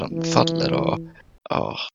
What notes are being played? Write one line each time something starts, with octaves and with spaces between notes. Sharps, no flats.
E3